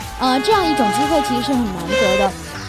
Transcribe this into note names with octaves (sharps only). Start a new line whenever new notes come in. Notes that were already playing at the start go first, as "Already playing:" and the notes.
G#4
C5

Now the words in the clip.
呃，这样一种机会其实是很难得的。